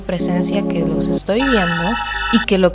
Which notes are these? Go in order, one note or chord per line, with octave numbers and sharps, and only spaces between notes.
F3 G#3 C#4
G#5 A#5 E6 F#6 A6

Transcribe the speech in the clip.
presencia que los estoy viendo y que lo